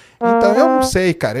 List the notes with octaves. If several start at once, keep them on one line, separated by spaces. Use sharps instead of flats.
A#3
C4